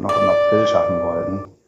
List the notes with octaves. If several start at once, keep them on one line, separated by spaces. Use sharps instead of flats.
D5